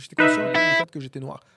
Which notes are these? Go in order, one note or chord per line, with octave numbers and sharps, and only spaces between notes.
D#4 B4 E5
E4